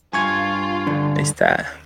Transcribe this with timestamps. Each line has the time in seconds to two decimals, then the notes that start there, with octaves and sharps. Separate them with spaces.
0.13 G2 F4 G#5 C#6 G#6
0.87 D3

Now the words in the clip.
Ahí está.